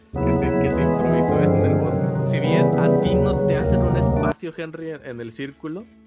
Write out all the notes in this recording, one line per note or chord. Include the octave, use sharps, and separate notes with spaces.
D#2 C#3 F#3 B3 E4
D#2 C#3 F#3 B3 E4
E3 G#3 B3
E3 G#3 B3
G2 D3 F3 G#3 C4
G2 D3 F3 G#3 C4
C3 D#3 F#3
C3 D#3 F#3
C#3 E3 G3 B3
C#3 E3 G3 B3
D#2 C#3 F#3
D#2 C#3 F#3
D2 C3 D#3 F#3 A#3
D2 C3 D#3 F#3 A#3
A3 D4